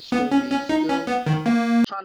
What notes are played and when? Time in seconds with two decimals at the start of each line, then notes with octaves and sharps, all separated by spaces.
0.12 B3
0.31 C#4
0.50 C#4
0.69 D#4
0.89 C#4
1.07 B3
1.26 D#3
1.46 A#3